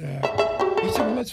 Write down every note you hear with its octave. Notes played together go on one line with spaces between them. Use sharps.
C#5 E5
G#4 E5
F#4 G4
A4
F3 D4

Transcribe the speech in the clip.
uh, he said, "Well, let's